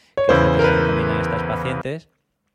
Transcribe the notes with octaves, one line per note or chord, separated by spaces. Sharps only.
C#5
E2 C#3 E3 C5
A#4
B4